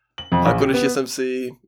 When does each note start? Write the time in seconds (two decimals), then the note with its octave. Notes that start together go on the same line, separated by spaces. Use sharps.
0.18 F#7
0.32 F2
0.46 A#1
0.60 G4
0.74 B3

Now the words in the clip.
A konečně jsem si